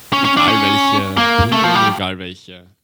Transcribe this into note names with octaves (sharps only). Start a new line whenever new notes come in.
C#4
C#4
D4
C#4
A#3
A3
F3
G3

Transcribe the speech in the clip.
egal welche Behinderung, egal welche